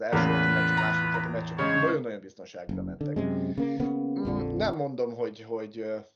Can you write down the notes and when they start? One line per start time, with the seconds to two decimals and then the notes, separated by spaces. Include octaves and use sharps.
0.13 E2 A2 C#3 A#3 F4 B4
0.77 A#5
1.14 A#5
1.59 C#3 G#3 C5 C#5
2.69 F#1
3.01 D3
3.16 F#2 C3 G#3
3.58 C#3 A#3
3.80 C#3 A#3 B3
4.25 A#1 F2 D3